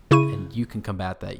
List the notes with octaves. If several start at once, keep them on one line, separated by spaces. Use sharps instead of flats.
C#3 E4 C#6 D#7